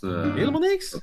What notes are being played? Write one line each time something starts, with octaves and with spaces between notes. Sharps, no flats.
G2
D4
D3 C#4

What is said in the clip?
Helemaal niks?